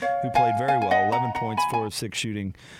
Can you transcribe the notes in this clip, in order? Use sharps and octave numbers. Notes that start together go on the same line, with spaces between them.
C#5 F5
F5 G#5
F5 G#5
G#5
D#5 F#5
F#5 A#5
F#5 A#5
G#5 B5
G#5